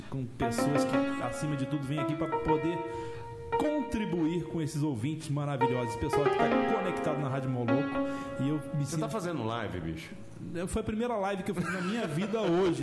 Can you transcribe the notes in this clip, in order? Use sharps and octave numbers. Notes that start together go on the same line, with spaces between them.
A#3
C4
C4
C#4
E4
A#4
A#4
A#4
A#4
G#4
G4
A#3
C4
C#4
C#4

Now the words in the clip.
com pessoas que, acima de tudo, vêm aqui para poder contribuir com esses ouvintes maravilhosos, pessoal que está conectado na Rádio Moloco. E eu me Você tá fazendo live, bicho? Foi a primeira live que eu fiz na minha vida hoje.